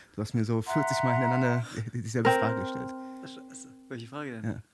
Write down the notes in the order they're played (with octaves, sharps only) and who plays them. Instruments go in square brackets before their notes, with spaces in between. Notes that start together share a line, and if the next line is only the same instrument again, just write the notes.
[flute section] E5 F#5 A#5 C6
[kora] C4 A#4